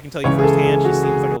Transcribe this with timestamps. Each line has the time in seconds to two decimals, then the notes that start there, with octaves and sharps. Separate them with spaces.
0.24 C#2 C#3 E3 C#5
0.39 G#4
0.43 A4
0.64 G#4
0.84 F#4
1.03 G#4